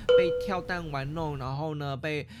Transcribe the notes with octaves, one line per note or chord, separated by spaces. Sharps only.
B4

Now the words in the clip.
被跳蛋玩弄，然后呢被